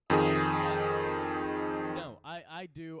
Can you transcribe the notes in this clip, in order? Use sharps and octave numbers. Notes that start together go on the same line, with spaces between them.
F2 D#3 G#4